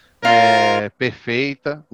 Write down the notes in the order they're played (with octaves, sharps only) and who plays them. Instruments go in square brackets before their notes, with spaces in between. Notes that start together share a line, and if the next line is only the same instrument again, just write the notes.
[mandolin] F4 [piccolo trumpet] A#4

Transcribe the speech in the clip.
é, perfeita.